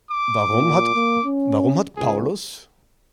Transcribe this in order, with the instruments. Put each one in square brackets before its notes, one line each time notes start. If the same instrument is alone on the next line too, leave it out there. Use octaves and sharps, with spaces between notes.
[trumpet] D6
[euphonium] A#2
A#3
C#4
[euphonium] C#2 [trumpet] G#4